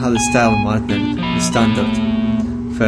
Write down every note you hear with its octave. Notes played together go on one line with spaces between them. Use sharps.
G#5
D4
F3 B5
A3 B5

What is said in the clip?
هذا ال style مالتنا ال- ال standard ف